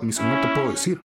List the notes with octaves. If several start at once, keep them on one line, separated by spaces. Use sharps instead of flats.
C#4 E4